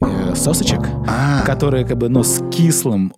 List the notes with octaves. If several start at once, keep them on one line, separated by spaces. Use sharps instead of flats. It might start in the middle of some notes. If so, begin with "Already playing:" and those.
D#1 D2 B3 C#4
C#2 A#2 C#3
A#1 G3
C3 F3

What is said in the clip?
э, сосочек, А. которые как бы, ну, с кислым,